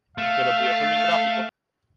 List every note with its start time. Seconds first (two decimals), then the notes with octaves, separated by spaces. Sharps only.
0.18 A3 F5